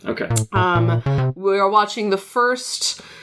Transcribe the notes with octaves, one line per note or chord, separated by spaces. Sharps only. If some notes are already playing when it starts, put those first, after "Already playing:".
A#2
A2
A2
A#2
C#3
C3